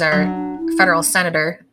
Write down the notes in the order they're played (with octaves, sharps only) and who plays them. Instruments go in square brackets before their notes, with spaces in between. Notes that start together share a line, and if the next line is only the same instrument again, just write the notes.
[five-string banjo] F#3 [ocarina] D4
[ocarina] D4
E4
D4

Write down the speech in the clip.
our federal senator,